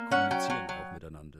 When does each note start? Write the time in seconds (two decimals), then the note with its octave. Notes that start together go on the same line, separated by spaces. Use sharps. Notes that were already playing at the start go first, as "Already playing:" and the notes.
Already playing: A#3
0.11 C#4 F#5
0.31 F#3 G5
0.50 F#3
0.69 F#3